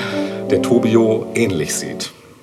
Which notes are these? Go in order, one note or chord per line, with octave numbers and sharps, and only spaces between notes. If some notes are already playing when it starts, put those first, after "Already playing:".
Already playing: A2 G3
D4
C4
F#2 F#3 A3